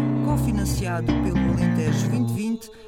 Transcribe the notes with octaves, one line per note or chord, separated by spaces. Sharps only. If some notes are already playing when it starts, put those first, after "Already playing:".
Already playing: C3 A#3 D4
C2
A#2
C2 A#3 D4
G3 C4
A#2
F3 A#3
A#2 D3 G3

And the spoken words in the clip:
cofinanciado pelo Alentejo 2020,